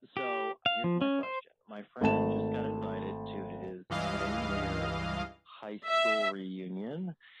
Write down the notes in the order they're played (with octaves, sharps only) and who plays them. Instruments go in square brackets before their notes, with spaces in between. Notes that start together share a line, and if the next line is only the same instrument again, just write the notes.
[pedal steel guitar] G4
F5
F3
C#4
C5
[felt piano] G#1 A3 A5 E7
[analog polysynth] C#2 G2 E3 D#5 F5
[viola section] E5